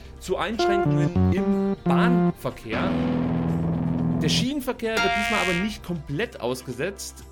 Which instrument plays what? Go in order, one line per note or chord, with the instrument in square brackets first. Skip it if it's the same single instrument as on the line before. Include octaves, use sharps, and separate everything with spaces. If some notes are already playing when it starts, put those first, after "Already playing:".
[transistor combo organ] F4
D3
F#2
G3
F3
[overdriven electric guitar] B1 E2
[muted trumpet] A#3 [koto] F5 A#5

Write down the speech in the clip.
zu Einschränkungen im Bahnverkehr. Der Schienenverkehr wird diesmal aber nicht komplett ausgesetzt.